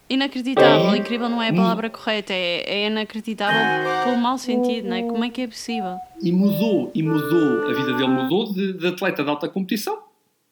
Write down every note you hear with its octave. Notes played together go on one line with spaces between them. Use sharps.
G4 A4 C5 C#5 D#5
D#3 C4 F#4 G#5 G6 A#6 G7
C5 F#5 A#5 D6
B3
A#3
F#5
E4
D5
D4 A4
C4 G4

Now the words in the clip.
Inacreditável, E- incrível não é a palavra correta, é, é inacreditável pelo mau sentido, não é? Como é que é possível? E mudou, e mudou, a vida dele mudou de, de atleta de alta competição